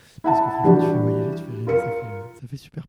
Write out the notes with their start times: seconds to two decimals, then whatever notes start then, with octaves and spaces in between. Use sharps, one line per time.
0.24 E4 F#5 A5
0.63 E3 G3 D4 F#4 G4
1.67 F4 A#4 C#7